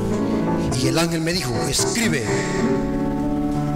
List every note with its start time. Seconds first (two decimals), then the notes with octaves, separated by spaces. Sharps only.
0.11 G#3
0.22 A#3
0.32 G#2 G#3
0.47 F2 F3
0.71 C#3
0.83 E2 E3
1.55 E2 E3
1.79 C2 C3
2.03 A#1 A#2
2.26 C2 C3
2.50 C3
2.58 A#2
2.66 C3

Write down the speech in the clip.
Y el ángel me dijo, escribe,